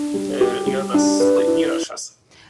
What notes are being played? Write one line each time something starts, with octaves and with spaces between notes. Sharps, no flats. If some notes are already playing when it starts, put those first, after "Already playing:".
Already playing: D4
G3
G4
G3
D4
B4
E4